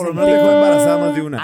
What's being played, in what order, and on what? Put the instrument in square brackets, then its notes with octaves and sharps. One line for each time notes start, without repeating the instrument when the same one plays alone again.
[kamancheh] D4 [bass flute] D5